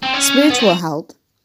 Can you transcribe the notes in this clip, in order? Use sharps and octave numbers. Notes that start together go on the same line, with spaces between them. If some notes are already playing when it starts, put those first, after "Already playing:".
C4
C#4
B3
C4